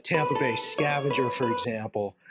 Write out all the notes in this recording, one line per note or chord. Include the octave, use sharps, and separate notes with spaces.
B4
A4
C#5
B4
B4